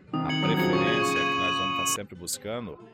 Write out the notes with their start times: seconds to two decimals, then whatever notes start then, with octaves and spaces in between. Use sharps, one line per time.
0.13 C3 D#3 D#6
0.29 G#6 C#7 F#7
0.42 D#3 F#3 D#6
0.57 C#3 F3 G#6 C#7 F#7
0.73 A#2 C#3 C#6
0.87 G#6 D#7 F#7
1.02 C#6
1.16 G#6 D#7 F#7